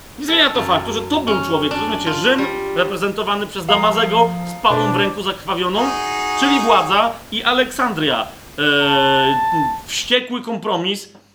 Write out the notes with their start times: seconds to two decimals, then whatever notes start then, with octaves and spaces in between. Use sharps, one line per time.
0.28 A4
0.55 F#2
1.28 C#4
1.71 D4
2.06 F4
2.38 G3
3.69 F3 A4 F5 A#5 D#6
4.70 B2 D4 B4 C5 D5
5.75 D#4 F#4 G#4
8.82 A5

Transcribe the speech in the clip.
Nie zmienia to faktu, że to był człowiek, rozumiecie, Rzym reprezentowany przez Damazego z pałą w ręku zakrwawioną, czyli władza i Aleksandria. E, wściekły kompromis